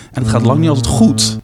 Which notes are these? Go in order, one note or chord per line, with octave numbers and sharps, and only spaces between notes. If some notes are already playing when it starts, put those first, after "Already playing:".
A2
A#2
A2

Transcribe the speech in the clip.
En het gaat lang niet altijd goed.